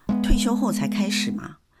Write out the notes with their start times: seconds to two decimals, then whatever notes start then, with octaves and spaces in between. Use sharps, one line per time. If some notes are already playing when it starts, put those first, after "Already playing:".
0.09 G#3 A3 B3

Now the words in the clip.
退休后才开始吗？